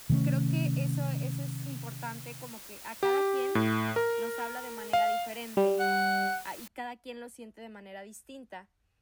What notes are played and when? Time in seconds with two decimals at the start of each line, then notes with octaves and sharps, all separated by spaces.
0.10 C3 D#3 A3 C#4
3.03 G4
3.55 A2
3.96 A#4
4.93 F5
5.57 G3
5.80 F#5